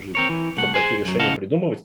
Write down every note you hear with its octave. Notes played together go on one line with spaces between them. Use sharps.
C4 A#4 C#5
E3
C2 A3 F#5
G#4 C5 G#5
F#2 F#3
A2 C#3 D#5 F5 F#5 A5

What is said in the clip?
жизни, чтобы такие решения придумывать,